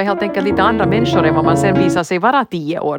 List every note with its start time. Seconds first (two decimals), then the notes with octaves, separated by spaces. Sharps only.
0.08 F4
0.17 E4
0.29 D4
0.39 C#4
0.50 E2 A#3
0.65 A3
0.81 C#3 E3 A#3
0.97 F4
1.13 E2 E4
1.44 C#3 E3 A3
1.75 E3 C#4